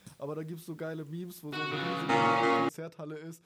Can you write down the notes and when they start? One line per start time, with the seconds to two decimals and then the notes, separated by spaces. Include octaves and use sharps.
1.53 F#4
1.72 C#3 F4
2.09 A#2 C#4
2.42 A#2